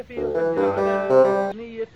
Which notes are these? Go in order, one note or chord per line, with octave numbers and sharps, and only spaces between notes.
D2
E3
G2
G3
C3
G3